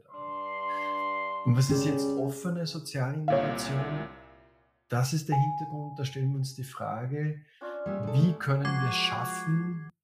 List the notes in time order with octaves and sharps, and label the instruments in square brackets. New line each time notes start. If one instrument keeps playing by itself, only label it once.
[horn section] G2 D4 C6
[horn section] A2 G3 G5 [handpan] C#4 G#4
[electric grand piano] C2 A#2 E5 [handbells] C#5 F5
[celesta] G#5
[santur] C#4 D4 F4
[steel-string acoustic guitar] G3 A#3 C#4 [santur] G#4 E5
[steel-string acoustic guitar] D3 A4
G#3 A3
[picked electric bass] F3 G#3 [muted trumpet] F#4 [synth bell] D6 G#6 C7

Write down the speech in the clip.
da immer. Und was ist jetzt offene soziale Innovation? Das ist der Hintergrund, da stellen wir uns die Frage, wie können wir schaffen,